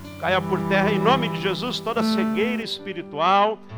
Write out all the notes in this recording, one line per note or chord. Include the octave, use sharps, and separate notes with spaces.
E3 G3
A3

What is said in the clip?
caia por terra em nome de Jesus toda cegueira espiritual,